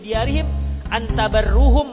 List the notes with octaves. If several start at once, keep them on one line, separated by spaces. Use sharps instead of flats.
A#2
C#2
C#2
C3
D#1
A#1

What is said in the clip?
diyarihim antabarruhum